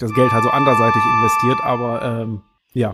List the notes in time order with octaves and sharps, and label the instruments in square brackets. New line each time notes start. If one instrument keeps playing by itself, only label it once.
[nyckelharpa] A5 D6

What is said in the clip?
das Geld also anderseitig investiert, aber ähm, ja,